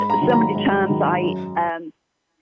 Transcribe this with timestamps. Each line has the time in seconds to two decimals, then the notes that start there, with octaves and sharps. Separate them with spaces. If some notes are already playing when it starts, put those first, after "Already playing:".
Already playing: G#2 B5
0.10 A#5
0.22 D#3 F#3
0.33 A#5
0.55 G#2
0.89 D#3 F#3
1.23 F#2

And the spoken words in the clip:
so many times. I um,